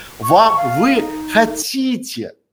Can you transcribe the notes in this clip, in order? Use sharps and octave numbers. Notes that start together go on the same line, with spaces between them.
C#6
F5
D#4